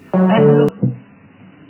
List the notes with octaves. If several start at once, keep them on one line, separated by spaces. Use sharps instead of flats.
F#3
D3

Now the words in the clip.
أهله